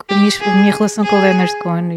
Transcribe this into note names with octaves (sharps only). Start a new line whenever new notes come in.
G4
G#4
G#4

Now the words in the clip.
a, minha, a minha relação com o Leonard Cohen,